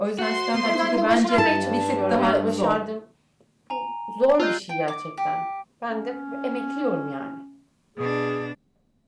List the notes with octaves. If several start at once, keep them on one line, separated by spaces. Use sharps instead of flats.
F#4 C5 C6
B3
G2 A5
G#5 A#5
F4 D#5 E6 F#6 G6
G5
D6
G4
C#4
B2 D4 G#4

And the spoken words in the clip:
O yüzden Yani stand-upçı ben de bence bir tık daha yani zor. başardım. Bu zor bir şey gerçekten. Ben de emekliyorum yani.